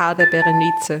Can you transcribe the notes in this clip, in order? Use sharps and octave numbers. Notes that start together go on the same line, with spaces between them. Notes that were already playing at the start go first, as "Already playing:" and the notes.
A6
A5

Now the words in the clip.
Haar der Berenice.